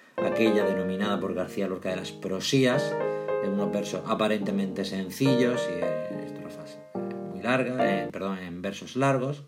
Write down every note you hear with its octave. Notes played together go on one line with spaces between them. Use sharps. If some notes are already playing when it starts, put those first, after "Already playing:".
A#2 G#3 C5
D5
G#4 C5
A#4 D5
A#2 G3 A#3
D#3 G#3
D#3 G#3 A#4 D5
A#4
G#4 C5
G#4 C5
D#3 G#3
D3 G3 A#3
D#3 G3 A#3 A#4 D5
A#4 D5
C5 D#5
D3 G#3
A#2 G3 A#3
D3 F3 A#3 D5 F5